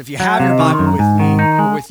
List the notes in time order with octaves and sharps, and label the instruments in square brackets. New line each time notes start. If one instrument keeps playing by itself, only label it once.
[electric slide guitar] F#3 [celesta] F#5
[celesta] F#5
[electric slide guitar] C3 [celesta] F5
[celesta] D#5
[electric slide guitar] D#3 [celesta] C#6
[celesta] C6
[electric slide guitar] F#2
[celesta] A#5
[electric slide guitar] G#2 [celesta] G#5
[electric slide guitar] D#3 [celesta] F#5
[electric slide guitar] D#4 [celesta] A#5
[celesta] A#5
[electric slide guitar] G#3 [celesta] G#5